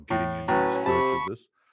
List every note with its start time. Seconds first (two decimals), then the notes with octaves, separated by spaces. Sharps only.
0.10 A2
0.48 A2 F#3 C#4 B4
0.86 C3 A5 B5 C#6